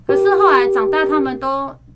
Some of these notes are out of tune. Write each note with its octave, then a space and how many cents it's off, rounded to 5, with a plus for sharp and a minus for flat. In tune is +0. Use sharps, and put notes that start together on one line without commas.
G4 -5 A#4 +35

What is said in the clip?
可是后来长大，他们都，